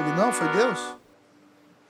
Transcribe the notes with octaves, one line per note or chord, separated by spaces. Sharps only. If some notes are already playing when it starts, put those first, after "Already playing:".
Already playing: B3 D4 F#4
A#4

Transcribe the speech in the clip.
Ele, não, foi Deus.